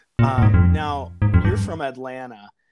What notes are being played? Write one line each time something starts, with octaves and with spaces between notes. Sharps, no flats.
A#2
A#2
G#2
F2
G#2
F2
G2